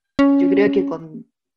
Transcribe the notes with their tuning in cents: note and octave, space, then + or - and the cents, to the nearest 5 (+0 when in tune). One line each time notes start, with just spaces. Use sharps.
C#4 +10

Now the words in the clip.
yo creo que